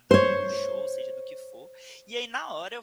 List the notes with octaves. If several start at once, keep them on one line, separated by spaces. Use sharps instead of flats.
C5 C#5